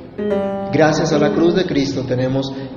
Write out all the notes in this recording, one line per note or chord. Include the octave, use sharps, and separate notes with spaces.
G#3
G3
G#3
G#3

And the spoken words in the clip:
Gracias a la cruz de Cristo tenemos